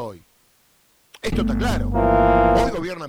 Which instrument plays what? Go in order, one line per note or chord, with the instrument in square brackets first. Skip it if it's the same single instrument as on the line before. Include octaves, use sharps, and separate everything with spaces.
[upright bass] G1 A3
[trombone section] E3 F3 A#3